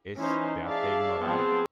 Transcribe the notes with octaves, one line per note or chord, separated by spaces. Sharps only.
E3 C#4 D#4 E4 C5
G#4 D5 E5 F5 A5
F3 B3 C4 G#4 A5